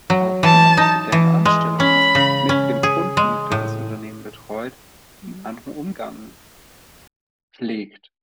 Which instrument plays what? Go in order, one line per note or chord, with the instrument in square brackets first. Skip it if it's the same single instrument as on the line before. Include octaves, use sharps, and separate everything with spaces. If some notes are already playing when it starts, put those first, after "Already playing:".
[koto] F#3
[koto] E3 [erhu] A5
[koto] D#4
E3
G#3
[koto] C#4 [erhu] B5
[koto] C#3
C#4
G#4
G#3
A2